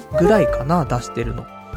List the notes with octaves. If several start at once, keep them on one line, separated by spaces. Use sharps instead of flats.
D#5
G#4
D5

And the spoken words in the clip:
ぐらいかな、出してるの。